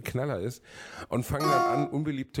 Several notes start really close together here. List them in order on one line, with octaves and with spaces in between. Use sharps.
D#5 F#4 F5 F4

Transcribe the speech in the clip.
Knaller ist und fangen dann an, unbeliebte